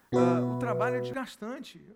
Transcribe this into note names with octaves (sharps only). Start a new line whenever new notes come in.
B2 B3 F#4 B4 E5